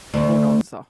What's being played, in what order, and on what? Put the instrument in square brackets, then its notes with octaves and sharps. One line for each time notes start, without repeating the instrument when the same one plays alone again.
[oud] D2